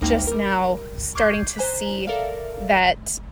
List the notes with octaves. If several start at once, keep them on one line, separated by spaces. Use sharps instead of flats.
A1 D2 G#3 A#3 D#4 G5
G3 A#4
C#6 D6 F6 G6 G#6 C7
C5 G#5 A#5 F#6 B6
A4 A#4 D5 E5 F5